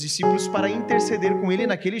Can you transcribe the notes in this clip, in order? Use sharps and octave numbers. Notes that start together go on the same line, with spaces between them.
F#3 G#4
G#2
F#3 G#4
F#3 G#4
B3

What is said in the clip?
discípulos para interceder com ele naquele